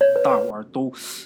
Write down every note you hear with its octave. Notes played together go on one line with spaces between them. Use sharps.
C#5
B4
B4